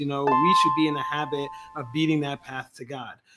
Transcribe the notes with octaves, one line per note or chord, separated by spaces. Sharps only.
A5 C6